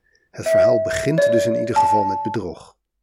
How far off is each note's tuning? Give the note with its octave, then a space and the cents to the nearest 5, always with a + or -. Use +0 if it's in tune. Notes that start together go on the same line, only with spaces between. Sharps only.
E5 -30
D5 -40
A5 -15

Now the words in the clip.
Het verhaal begint dus in ieder geval met bedrog.